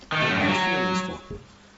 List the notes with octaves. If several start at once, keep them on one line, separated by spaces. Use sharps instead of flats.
D#3
A3
F#2
G2
F#3